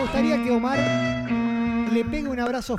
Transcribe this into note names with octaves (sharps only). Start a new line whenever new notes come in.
A#3
B2 E5
A#3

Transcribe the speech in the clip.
gustaría que Omar le pegue un abrazo